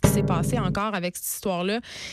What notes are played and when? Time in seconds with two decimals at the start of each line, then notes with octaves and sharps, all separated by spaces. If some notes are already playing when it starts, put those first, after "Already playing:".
0.04 G#1 C#3 G3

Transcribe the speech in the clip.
qui s'est passé encore avec cette histoire-là.